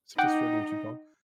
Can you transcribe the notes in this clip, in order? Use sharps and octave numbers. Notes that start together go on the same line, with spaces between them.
D#4 F#5 G5 D6